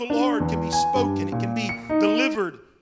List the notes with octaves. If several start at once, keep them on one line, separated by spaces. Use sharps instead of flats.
D4
E2
G#5
G2
A#2
C#7
D#4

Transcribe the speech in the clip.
the lord can be spoken it can be delivered